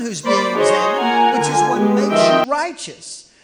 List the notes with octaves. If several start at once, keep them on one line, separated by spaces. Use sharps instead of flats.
A#3 C5 D5 B5
D#4 F#4 G#4 C5 C#5 D#5
A#3 F4 A#4 F#5 G#5 A#5
D3 F4 G#5
G#3 B3 G4
D#3 F3 F4 D#5 E5 G5